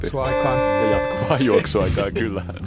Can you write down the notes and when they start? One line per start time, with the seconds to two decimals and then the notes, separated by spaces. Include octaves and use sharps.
0.24 D4 C5